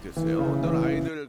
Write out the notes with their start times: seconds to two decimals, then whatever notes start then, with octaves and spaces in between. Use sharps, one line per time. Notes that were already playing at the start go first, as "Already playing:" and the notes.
0.16 E3
0.39 C#3
0.63 E3